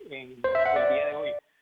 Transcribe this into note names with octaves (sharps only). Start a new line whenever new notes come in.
C5
E5
F#5
D5